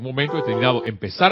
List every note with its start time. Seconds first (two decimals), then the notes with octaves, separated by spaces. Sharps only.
0.21 A4
0.28 G4 B4
0.52 F4 A4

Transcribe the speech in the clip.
un momento determinado empezar